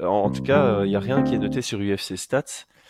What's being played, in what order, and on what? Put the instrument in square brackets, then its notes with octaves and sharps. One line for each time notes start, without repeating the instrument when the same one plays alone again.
[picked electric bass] C2
G#1 G3
D2 C4